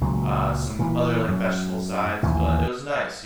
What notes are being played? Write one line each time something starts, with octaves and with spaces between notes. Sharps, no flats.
C#2 A#2 F#3
A#2 E3
F#2
A1 D#2 A3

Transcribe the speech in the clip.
uh, some other like vegetable sides, but it was nice.